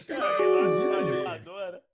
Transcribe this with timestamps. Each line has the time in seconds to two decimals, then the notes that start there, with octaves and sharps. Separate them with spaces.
0.21 D5 D#6
0.39 F#4 G#4